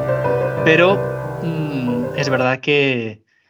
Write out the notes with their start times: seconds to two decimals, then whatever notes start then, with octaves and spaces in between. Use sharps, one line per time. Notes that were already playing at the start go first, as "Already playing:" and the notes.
Already playing: C2 D5
0.08 C5
0.24 C2 B4
0.41 C5
0.57 C2 D5
0.90 C2
1.22 D#3
1.55 D#3
1.87 G2 B4
2.03 C5
2.16 C5
2.20 D5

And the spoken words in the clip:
pero mm, es verdad que